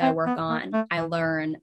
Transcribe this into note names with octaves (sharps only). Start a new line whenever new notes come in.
C4
B3
A#3
A3
E3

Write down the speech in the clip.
I work on, I learn